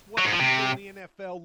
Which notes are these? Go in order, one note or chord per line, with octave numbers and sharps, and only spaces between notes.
F#3
G#2
F3
C3